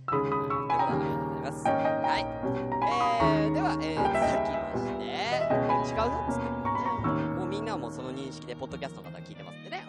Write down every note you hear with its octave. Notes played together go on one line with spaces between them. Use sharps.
E6
D#2 C#3 G#3 B5 D#6
B5 D#6
C#6 E6
G#5 B5
G5 A#5
D#2 C#3 G3 A#3
G#2 D#3 A#3 C#4 D#5 G5
D#5 G5
G5 A#5
B2 G3 C#4
A#5
G#5 B5
C#6
B5 D#6
D#2 D#3 G#3 C#4 A#5 C#6
C#2 C#3 G3 A#3 G#5
G5
E5
D#5 G5
E5
E5
A#2 G3 B3
D#5
E5
C#2 B2 G#3 C#4 D#5 G5
G#5 B5
B2 A#3 C#4
A#5 C#6
B5
A#5 C#6
D#2 D#3 A#3 C#4 C#6 E6